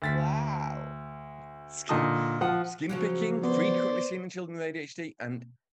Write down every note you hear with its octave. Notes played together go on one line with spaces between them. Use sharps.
D2 A6 B6
A#2 D3 D#4 A5 D#6
F3 F#5
C#3 F3 F#3
B3 C5 D5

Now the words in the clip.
Wow. Skin, skin picking, frequently seen in children with ADHD, and